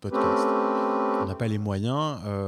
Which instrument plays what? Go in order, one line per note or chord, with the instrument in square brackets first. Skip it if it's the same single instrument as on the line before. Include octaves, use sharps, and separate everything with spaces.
[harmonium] A3 C4 C#4 G4 B4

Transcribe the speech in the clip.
podcast. On n'a pas les moyens